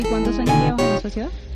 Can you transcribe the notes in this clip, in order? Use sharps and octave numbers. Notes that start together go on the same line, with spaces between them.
E3 A4
G#3
B2 D3 D#3 F#4 C5 G#5
B2 F3 D#4 F4 G4 C#5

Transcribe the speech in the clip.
¿Y cuántos años llevas en la sociedad?